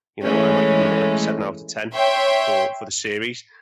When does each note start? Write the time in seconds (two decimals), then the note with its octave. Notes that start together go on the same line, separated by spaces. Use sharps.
0.23 E3 G#3 A3 C#4
1.92 C#5 E5 G5 C6